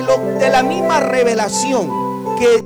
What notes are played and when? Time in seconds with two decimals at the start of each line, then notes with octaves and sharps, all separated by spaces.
0.07 A4 E5
0.25 D5
0.36 A4
0.39 D5
0.43 B4 E5
0.61 G5
0.80 E5
1.52 A5
1.90 B5
2.26 A4 A5